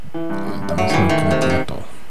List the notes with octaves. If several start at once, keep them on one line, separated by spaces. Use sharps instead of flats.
E3
G2
G2
G2
F#3 A3
A2 D#3 E3
D#3 A3
A3
C3
C3
D#3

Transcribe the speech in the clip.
Ah, También se ve que le tira todo.